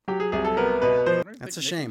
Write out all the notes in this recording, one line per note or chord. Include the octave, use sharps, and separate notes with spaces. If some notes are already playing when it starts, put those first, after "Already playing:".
F#3 G4
G#4
C2 G#4
A4
B3 A#4
B2 B4
F3 C5